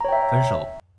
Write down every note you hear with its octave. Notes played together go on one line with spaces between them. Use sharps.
C#5 E5 G5 A#5